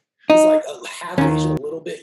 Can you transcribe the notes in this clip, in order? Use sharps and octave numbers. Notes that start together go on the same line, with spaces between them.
D#4
D#2 D#3 C#4